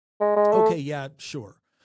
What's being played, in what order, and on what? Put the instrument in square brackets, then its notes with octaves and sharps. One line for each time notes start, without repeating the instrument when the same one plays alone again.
[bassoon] G#3
G#3
A3